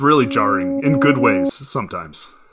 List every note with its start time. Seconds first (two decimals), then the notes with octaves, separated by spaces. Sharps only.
0.19 C#4
0.83 C#4
1.16 C#4